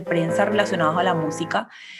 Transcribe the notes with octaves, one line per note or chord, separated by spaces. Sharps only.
G3 C5
A2 C5
A2 D5
C5
B4
A2 C5
A4
C4 B4
E3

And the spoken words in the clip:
prensa relacionados a la música.